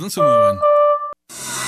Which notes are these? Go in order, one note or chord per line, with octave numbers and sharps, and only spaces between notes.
D5
D5